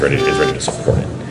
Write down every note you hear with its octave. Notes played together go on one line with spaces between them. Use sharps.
G4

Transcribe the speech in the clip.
ready is ready to support it.